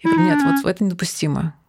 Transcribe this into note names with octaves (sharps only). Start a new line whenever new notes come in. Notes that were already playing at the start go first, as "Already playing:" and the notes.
E4
D#4
D4
C#4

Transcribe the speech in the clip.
Я говорю, нет, вот это недопустимо.